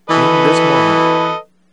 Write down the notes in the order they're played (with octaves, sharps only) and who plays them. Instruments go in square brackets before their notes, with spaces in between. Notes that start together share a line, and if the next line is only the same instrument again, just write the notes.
[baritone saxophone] E3 [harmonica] A4 B4 D#5